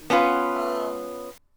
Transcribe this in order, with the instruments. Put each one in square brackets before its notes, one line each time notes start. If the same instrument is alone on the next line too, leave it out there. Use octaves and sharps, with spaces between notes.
[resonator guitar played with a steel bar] B3 C#4 D4 F4 B4